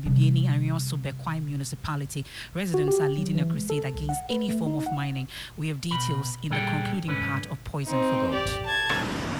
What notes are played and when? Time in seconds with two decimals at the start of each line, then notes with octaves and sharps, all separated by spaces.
0.06 C3 G3
2.74 F#4
2.88 G4
3.18 F#3
3.35 E3
3.54 G#3
3.70 A4
3.95 C2
4.09 F#5
4.30 B4
4.49 A3
4.66 D#4
4.86 F#5
5.91 B2 B5
6.50 A#2 D3 G3 G#4 A4 G5
7.08 C2 G#2 D3 C#4 B4
7.85 C4 D#4
8.31 G4 D5
8.65 A5 G#6